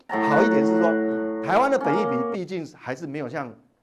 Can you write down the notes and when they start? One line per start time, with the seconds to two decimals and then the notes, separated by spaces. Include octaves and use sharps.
0.09 A2 F#3 A5 A#5
0.31 F#5
1.80 A#3 C#4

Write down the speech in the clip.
好一点是说，嗯，台湾的本益比毕竟还是没有像